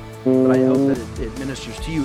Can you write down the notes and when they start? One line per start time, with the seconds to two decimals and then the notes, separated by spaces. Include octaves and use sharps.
0.26 C3
0.77 C#3